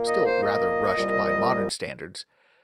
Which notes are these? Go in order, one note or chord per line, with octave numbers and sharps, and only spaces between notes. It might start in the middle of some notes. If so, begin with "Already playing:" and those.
Already playing: A#2 A#3
D#5
C5
D#5
C2 A#2 G3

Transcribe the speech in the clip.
still rather rushed by modern standards.